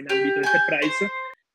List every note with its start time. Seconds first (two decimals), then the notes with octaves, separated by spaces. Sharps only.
0.09 G4
0.43 G#5 G6
0.82 C5